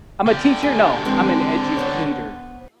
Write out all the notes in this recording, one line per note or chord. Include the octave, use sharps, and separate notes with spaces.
D3 G4
G#5
E3 G#3 C4
B3 C5 C#5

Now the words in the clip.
I'm a teacher? No, I'm an educator.